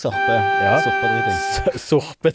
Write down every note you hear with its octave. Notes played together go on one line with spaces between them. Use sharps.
G4 G5